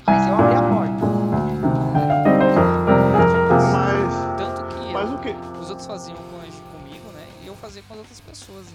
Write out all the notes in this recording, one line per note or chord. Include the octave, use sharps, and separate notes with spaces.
C2 G#5
A#2 G3 D4 F4
C2
A#2 G#3
D2
C3 D#3
D3 G5
F5
G3 C4 D#4 D#5
C5
F2 A#4
C3 G3 A#4
G#4
F2 A#4
A#4
C3 F3 A#3 F4 G#4
A#4